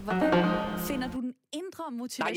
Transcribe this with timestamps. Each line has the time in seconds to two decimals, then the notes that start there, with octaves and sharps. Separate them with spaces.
0.10 F#3
0.21 D#4
0.32 F3
0.43 G#3